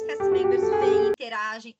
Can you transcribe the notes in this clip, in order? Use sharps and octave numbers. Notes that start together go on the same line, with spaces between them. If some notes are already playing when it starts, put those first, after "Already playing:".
Already playing: A4
G4
F#4
G4
A4
G#4
G4
G#4